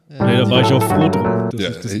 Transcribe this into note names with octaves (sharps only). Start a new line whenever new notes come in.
A2 G3
A2 F#3 A3
A4
A#4
A4
G2 F#3 A3 F#4
F#4
A#4
A#2 F#3 A3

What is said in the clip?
Ja. nee, da war ich auch froh drum, dass Ja, ich das ey.